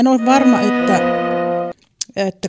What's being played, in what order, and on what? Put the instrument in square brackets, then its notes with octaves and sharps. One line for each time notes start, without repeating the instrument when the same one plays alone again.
[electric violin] B3 D#5
[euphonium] F3